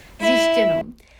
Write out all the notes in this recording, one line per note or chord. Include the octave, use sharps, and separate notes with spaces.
E4